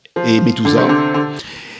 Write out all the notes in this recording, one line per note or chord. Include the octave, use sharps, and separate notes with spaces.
F3
D3
C3
D3
D3